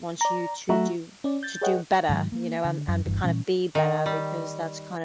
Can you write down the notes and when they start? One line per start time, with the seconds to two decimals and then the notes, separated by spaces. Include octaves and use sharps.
0.21 D5 A#5
0.69 F#3 A3 F#4 E5 A#5
1.24 C#4 D5
1.43 G6 A6
1.62 G#4 B4 C#5 D#5 F#5 G5
2.09 G#2 D#3 F#3
2.32 A#3
2.64 D3
2.88 F#2
3.05 G1 D2 G2 E3
3.24 A#2 E3 G3 C#4
3.75 D#3
4.06 G3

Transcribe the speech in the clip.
wants you to do to do better, you know, and, and kind of be better because that's kind